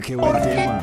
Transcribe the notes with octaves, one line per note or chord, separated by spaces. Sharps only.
E5
C#2 D5
F5
E5
G5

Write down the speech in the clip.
qué buen ¿Por qué tema.